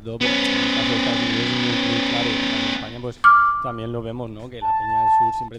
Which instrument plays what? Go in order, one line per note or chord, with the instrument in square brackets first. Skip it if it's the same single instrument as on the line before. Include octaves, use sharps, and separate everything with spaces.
[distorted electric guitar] B3 C#4
[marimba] D6 F6
[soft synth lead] A5